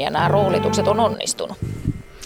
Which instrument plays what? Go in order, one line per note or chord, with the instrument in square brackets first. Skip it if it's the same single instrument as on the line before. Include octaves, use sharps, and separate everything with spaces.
[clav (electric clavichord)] G1 G#5 [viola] A3 A4